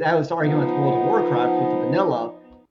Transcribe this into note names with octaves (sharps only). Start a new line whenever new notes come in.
F3 B3 D#4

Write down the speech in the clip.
that was the argument with World of Warcraft with the vanilla.